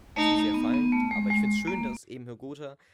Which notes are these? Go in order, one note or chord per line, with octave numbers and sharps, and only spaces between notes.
A3 D#4
A3
B3
B3
A3
G#3
G#3
A#3